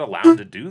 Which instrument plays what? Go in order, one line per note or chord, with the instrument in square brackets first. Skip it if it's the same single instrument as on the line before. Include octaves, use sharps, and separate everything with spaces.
[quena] E4